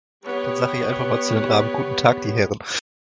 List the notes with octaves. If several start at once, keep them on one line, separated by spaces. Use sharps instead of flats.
B3 G4 C#5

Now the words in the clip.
Dann sage ich einfach mal zu den Raben, guten Tag, die Herren.